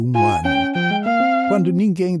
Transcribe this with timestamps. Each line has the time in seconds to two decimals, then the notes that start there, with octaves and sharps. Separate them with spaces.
0.15 F4 G#5
0.45 C#4 G5
0.75 F3 G5
0.91 G#3
1.05 A#3 F5
1.20 C4